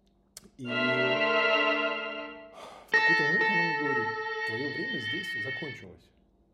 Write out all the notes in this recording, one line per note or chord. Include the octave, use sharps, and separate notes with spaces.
A3 D4 A#4 E5 C6 F6
A4 A#6
A4